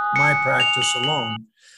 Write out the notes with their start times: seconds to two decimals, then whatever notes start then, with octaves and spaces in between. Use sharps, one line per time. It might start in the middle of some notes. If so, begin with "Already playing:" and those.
Already playing: G#5 D#6 F#6
0.16 C#7
0.60 F7
0.82 F#7
1.04 F#7